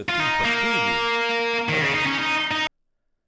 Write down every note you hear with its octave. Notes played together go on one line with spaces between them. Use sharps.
F4
D#4
A#3
D#3
C#3
D#4
C#4
D#4
D#4